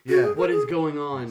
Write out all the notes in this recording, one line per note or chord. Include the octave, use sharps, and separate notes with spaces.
F#4
G#4
A#4
G#4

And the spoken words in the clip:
yeah What is going on?